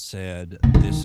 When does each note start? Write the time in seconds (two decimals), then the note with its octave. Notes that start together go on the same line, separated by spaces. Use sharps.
0.63 C#3
0.74 D#3